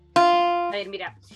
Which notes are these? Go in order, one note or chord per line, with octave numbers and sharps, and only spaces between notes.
F4